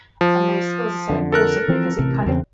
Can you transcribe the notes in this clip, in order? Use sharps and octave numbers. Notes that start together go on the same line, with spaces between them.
F3
F2 D3
A4 A#4 F#6
E3 F3 C4
A1 C3
E2 C#3 C4